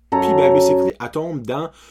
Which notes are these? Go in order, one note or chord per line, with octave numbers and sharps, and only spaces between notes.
F#2 A4 C#5 A#5